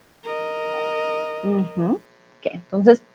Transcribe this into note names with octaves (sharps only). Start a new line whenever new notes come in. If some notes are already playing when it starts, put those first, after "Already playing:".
A#4 D#5